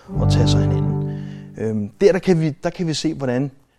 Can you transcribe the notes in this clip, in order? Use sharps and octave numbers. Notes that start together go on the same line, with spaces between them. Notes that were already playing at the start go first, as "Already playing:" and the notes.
G1 G2 D3 G3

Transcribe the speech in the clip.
at tage sig hinanden. Øhm, der, der, kan vi, der kan vi se, hvordan